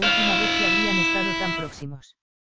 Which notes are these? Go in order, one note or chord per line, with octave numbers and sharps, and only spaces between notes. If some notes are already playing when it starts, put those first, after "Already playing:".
E4 F5